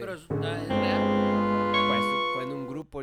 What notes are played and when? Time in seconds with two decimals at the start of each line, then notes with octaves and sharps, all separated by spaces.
0.30 A1 D3 G#4
0.70 G1 G#3 C4 F4 B4
1.74 C#6